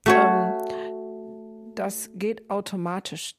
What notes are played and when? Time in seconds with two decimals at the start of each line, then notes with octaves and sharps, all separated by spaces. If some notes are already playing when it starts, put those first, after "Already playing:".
0.06 A3 F#4 C#5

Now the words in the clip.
Ähm, das geht automatisch.